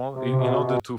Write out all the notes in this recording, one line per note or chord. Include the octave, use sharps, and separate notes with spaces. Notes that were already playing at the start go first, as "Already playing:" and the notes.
C3
C3
B2
B2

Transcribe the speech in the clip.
on. In order to